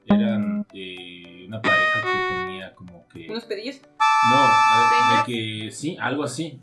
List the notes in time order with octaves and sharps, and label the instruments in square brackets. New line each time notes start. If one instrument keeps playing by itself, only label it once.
[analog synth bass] G#3
[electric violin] D#5
F#4
[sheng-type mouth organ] A5 D6 E6